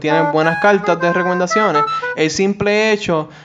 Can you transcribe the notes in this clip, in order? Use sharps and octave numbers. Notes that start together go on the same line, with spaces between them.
D4
G#5
G#4
C5
E5
A4
E6
B4